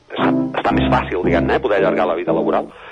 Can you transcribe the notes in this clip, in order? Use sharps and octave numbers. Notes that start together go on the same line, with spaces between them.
C3 D#3 G3 C4 E4
C#2 C3 E3 G3
C#2 C3 E3 G3
E3 A3 D4 G4 A#4
E3 A3 D4 G4 A#4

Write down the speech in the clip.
està més fàcil, diguem-ne, eh, poder allargar la vida laboral.